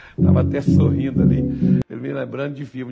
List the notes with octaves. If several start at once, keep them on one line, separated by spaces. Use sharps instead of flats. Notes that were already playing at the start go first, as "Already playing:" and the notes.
F#2 C#3 E3
F#2 C#3 E3
C#2 C#3 F#3 B3
C#3 F#3 B3